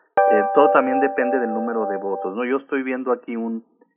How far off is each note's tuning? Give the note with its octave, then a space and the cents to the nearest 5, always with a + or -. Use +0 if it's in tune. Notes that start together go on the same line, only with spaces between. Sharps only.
B4 +0 D5 +0 G5 +5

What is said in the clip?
Eh, todo también depende del número de votos. No, yo estoy viendo aquí un